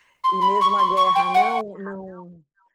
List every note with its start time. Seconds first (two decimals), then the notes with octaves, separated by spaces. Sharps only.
0.24 C6
0.42 B5
0.61 C#6
0.79 C6
0.97 C#6
1.16 G5
1.34 F#5